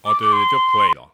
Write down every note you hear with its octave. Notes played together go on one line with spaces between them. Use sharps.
D6
D6
C6